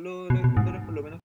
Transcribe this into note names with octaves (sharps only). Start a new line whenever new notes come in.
B2
B2
G#2